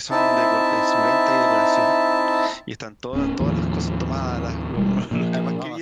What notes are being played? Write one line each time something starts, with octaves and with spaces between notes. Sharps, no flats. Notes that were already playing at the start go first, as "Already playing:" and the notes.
C4 D#4 E4 E5 A5
D1 C#4
D#2 A2 D#3 F3
E1 G3
A#2 F3